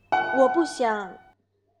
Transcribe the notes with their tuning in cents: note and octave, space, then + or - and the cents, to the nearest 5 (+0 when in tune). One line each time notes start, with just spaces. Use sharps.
F#5 +25